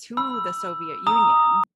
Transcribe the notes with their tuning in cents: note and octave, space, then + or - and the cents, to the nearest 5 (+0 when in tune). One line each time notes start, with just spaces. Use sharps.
B5 +0 E6 +10
A#5 +0 D#6 +0